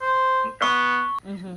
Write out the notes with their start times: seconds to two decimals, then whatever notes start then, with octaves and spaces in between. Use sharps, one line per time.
0.02 C5
0.62 B3 C#6